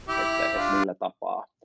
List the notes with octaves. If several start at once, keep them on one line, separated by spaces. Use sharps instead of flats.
E4 G4
D4 F4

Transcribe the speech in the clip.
että, että millä tapaa